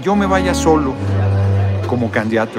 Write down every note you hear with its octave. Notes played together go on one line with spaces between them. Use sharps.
D#2 C#4
G2